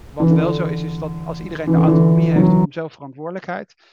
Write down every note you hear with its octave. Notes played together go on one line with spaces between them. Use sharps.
E3
D3
E3
D3
E3
F#3